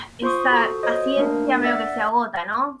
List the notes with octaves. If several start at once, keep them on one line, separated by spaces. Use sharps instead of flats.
F4 C5 C6 C#6 D#6
F#4 A4
F#4 C5 C#5 D#5 D#6
A3 A#3 D4 A#4
D5 E5 F#5 E6 A6